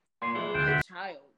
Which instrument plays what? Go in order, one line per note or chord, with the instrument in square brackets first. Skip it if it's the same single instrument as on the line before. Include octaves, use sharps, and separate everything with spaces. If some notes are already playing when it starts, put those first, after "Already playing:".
[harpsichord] A#2 G#5 [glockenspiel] C6 C7
[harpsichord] E3 F3 G#3
[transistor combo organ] D2 G5 [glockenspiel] F#6 D7 E7
[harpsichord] B2 G#4 E5 [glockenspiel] B6